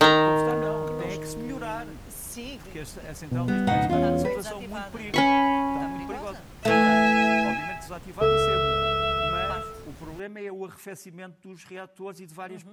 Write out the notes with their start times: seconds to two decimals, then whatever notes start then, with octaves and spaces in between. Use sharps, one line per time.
0.01 D#3 A#5
3.31 B2
3.48 G3 B3
3.67 F1 C#2 G#2 B2 D#4 F#5
3.89 E2 C#4 F4
4.25 B4
5.14 C#4 B5 C#6
6.65 E3 A3 E5 G#5
8.21 C#2 A4 E5